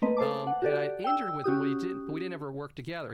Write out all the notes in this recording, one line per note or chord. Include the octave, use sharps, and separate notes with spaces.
A3 A#3 C4 B4 D#5
A4 C5 A5 D6
F#5
F#4 G4 A4 D5
G5 E6
C#4 F#4 G4 D#6